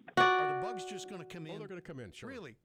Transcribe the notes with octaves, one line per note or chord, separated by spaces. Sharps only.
F#4 D5